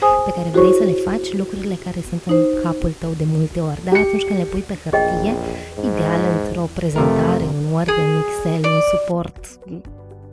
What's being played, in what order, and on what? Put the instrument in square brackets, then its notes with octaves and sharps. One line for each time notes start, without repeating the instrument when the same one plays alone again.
[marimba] G#4 C5 G#5 D#6
E4 F#4 G#4 C5 C#5 C#6
D#4 C5
[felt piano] G4 C#7
[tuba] A#1 [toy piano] G#4 D#5 G5
[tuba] G#2
[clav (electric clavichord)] F2 C3 A#4 [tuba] A3
[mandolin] G#4
D5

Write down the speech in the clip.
pe care vrei să le faci, lucrurile care sunt în capul tău de multe ori. Dar atunci când le pui pe hârtie, ideal într-o prezentare, un Word, un Excel, un suport